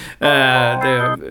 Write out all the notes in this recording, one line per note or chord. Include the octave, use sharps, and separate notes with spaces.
G#4 D#5 F5 A5 C6 D6
G#6
C5 D5 D#5 F#5 A#5 C6
G5 G6
B5 E6 G6 A6 C7
G4 D#5 A5 D#6 G6 G7